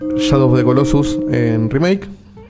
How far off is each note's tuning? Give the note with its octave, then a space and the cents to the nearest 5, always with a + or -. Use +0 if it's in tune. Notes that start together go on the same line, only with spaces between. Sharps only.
D#4 -10 C5 +0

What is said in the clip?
Shadow of the Colossus en remake.